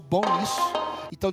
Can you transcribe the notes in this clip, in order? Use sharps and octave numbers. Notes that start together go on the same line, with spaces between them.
D#4
C4
F4
D#4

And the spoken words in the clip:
bom nisso. Então